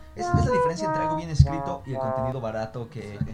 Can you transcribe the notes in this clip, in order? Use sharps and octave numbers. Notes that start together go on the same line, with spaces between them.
F4
B4
D#4
C#3
C3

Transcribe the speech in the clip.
Es, es la diferencia entre algo bien escrito y el contenido barato que,